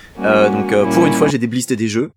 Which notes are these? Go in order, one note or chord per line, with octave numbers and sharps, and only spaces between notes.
G3 A#3 C#4 F#4
A#2 G3 A#3 C#4 E4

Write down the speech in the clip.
Euh, donc, euh, pour une fois, j'ai déblisté des jeux.